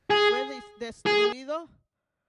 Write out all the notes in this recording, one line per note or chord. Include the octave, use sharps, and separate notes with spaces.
G#4
G#4